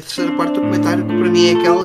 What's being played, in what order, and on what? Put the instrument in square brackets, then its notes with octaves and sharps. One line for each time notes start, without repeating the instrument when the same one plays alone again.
[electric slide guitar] C4 [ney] D4
[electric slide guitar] A2
[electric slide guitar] A3 [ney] F4
[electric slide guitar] A4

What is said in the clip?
terceira parte do comentário, que para mim é aquela